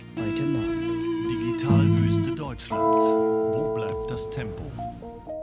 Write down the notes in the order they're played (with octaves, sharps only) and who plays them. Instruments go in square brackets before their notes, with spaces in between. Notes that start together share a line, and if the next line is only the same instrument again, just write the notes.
[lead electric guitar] E4
[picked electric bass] G#2 E3 A3
[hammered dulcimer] A2 E5 F5 B5